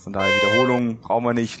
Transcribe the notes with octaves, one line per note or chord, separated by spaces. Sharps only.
C5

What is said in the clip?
Von daher Wiederholungen brauchen wir nicht.